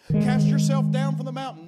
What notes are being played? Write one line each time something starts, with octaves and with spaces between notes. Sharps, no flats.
D#3 G#3